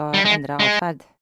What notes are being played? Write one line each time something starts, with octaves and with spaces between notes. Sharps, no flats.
G3
G#3
G#3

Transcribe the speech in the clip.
å endre atferd.